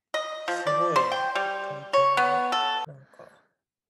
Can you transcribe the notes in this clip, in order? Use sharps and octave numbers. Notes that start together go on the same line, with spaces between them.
D#5
F3
D5
C5
G5
G3
C#5
B3
A4